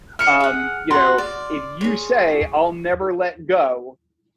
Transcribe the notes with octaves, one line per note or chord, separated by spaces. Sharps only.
E5 F6 C#7
G#4 F#5
F#4 C#5 F#5 C6
D5
G#4 C#5